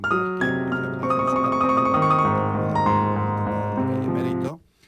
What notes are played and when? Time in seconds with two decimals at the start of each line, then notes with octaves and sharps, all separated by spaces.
0.04 F6
0.11 F#3 D#6
0.41 C3 G#6
0.72 C3 F6
1.03 C4 C#6
1.10 D#6
1.19 C#6
1.28 D#6
1.32 C4 C#6
1.44 D#6
1.52 C#6
1.61 C4 D#6
1.69 C#6
1.77 D#6
1.85 C#6
1.94 D#3 D#6
2.02 C#6
2.10 D#6
2.19 C#6
2.25 G#2
2.55 D#3
2.75 A#5
2.86 G#2 C6
3.16 G#2
3.47 G#2
3.77 C3
4.08 F3